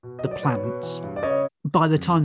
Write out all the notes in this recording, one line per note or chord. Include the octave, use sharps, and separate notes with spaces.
B2
F#3 D#5
D5
B2 B4 C#5
B2
E3
G2
D5
C#3 C#5 D#5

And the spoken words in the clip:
the plants by the time mm.